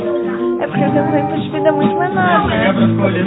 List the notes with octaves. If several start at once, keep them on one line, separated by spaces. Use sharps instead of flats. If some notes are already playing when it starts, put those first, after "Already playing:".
Already playing: F4 A#4 D5
D#4 G#4 D5 G5
G4 D5 G#5
F5 G#5